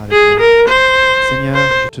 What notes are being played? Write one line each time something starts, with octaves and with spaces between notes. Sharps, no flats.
G#4
A#4
C5
C5